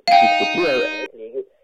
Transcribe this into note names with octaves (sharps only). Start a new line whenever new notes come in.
F5
D#4 G5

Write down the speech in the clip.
diskuterer i øjeblikket,